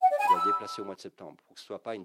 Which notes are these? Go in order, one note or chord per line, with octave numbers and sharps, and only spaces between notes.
F#5
D5
G#5
B5
E6